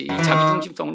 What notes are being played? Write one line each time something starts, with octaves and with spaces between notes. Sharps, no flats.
F#2
E3
D#3